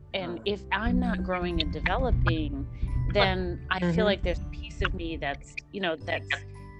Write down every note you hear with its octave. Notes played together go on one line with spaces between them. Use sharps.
F#3
F3
E3
D#3
D3
C#3
B2
A#2
C3
B2
C3
C#3
D3
D3
C#3